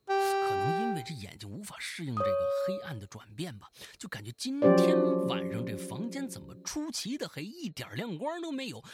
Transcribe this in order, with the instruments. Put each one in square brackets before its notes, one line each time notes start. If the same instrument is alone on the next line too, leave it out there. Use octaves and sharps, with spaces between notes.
[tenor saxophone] G4
[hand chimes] C#5 D#6
[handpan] F3 F#3 C#4 G4 C5 D5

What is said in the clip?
可能因为这眼睛无法适应这个黑暗的转变吧，就感觉今天晚上这房间怎么出奇的黑，一点亮光都没有。